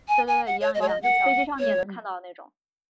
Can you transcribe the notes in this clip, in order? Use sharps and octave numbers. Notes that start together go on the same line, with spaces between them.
G#5
G#5
F#5
C#5
D#5
C#5
D#5
F#5
C#5